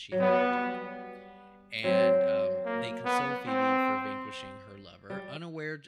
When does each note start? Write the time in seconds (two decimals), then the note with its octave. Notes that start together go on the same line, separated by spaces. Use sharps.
0.12 F#3
0.20 G3 B3
1.84 F#3 C4
2.65 A#3
3.05 B3
3.47 C4
5.10 G3